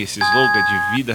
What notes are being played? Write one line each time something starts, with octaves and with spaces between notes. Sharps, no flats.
G#5 C6 D#6 G6 G#6
G#6
G#6
G#6